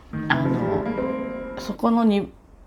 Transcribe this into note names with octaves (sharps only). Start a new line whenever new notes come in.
D#3
E3
F3
G3
G#3
A#3
C4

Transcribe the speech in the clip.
あのそこのに